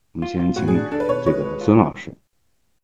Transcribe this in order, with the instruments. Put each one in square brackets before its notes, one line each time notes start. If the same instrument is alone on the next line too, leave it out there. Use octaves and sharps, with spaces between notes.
[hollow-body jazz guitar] F4
F4
[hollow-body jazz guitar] A2 [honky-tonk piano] F#4
[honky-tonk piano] G#4
[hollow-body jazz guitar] D4
[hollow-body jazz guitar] D4 [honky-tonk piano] A4
[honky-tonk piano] B4
[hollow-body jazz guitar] B2 [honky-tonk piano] C#5
[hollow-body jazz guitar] G#3 [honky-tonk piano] C#5
[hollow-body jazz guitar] G#3
F4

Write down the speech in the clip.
我们先请这个孙老师。